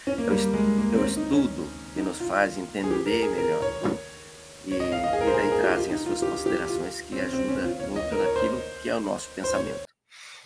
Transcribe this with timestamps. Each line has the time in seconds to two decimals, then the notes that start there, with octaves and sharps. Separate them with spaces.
0.07 C#4
0.18 A#3
0.31 G3
0.54 G#3
0.78 A#3
0.95 C4
1.01 C#4
1.17 D#4
1.33 C#4
1.96 D#4
2.20 F4
2.84 G#4
2.91 G4
3.06 A#4
3.22 G#4
3.38 A#4
3.62 C#5
4.71 C#5
4.80 D#5
4.92 F5
5.04 D#5
5.13 G#4
5.21 A#4
5.27 C5
5.34 G#4
5.39 A#4
5.52 G#4
5.64 G4
5.75 F4
5.91 D#4
6.06 F4
6.22 G4
6.46 G4
6.69 F4
7.12 C4
7.16 C#4
7.33 C4
7.48 C#4
7.64 F4
7.80 C#5
7.96 D#5
8.12 A#4
8.24 C#5
8.36 C5
9.44 C5
9.54 C#5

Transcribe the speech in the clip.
É o, é o estudo que nos faz entender melhor. E, e daí trazem as suas considerações que ajuda muito naquilo que é o nosso pensamento.